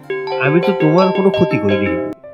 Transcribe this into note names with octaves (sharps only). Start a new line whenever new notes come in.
G4
C5 F#5 A5
G4
C5 F#5 A5
G4
D#5 A5
G4
D#5 A5
D#4
G4 C5 D#5
D#4